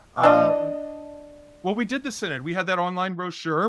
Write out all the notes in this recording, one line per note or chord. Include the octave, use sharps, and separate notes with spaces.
D4 D#5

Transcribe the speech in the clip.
Um, um, well, we did the synod. We had that online brochure.